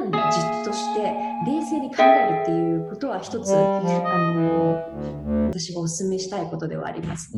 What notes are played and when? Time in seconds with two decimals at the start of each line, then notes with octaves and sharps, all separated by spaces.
0.13 A#3 G#4 E5 G#5
1.98 G#4 A4 E5 G5 G#5
3.45 G3
3.81 F3
4.04 D#5
4.32 E3
4.88 D2
5.20 D2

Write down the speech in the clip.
じっとして冷静に考えるっていうことは一つ、あの、私がお勧めしたいことではあります。